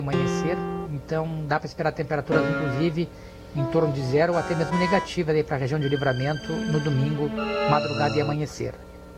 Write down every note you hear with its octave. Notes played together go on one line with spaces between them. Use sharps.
F3 G4
C#3 A3 C#4 F6
E4
E3
G#2 F#3 F#5 G5 F6
E3 E4 B4 B5
G6
A3
G#4 D5 E6 F6
A2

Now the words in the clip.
o amanhecer, então dá para esperar temperaturas inclusive em torno de zero ou até mesmo negativas para a região de livramento no domingo, madrugada e amanhecer.